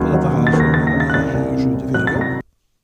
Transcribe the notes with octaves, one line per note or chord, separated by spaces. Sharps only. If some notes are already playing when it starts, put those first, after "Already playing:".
Already playing: D#2 C#3 F#3
F#3
D#2
A6
D#2
A#6
D#2 A6
A#6
C#3
A6
F#6
C2 A6
C2
C3
C2
F#3 F#6
A6
C2
A#6